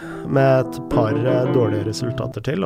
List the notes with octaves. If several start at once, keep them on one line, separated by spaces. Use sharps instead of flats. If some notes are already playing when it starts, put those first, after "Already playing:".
Already playing: E3
G4
E4
B3
A2 D3 F3
D3 F3
A2
D3 F3
D3 F3 B3
E3
C3